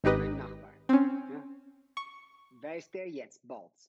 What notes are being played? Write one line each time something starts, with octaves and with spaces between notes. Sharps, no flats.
G#1 D#4 G4 B4 D#5
C4 C#4
C#6